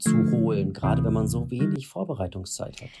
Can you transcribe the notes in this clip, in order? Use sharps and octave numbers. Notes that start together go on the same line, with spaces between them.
D3 F3 A3
D2 C3 E3
D3 G3